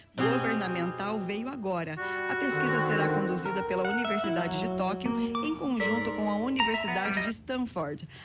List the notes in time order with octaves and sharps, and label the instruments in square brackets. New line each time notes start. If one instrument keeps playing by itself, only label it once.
[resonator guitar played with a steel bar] B2 C4 G4 G#4
[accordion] G3 [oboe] F#4
[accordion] D3 D#3 C4
[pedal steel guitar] A#4
F#5
E5
E4
F#3
A#3
D6
[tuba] G#2 [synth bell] A4 D5 C6 [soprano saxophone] A#4 [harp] B6
[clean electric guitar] A#5
E5
B3
G3
D#5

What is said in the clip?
governamental veio agora. A pesquisa será conduzida pela Universidade de Tóquio em conjunto com a Universidade de Stanford.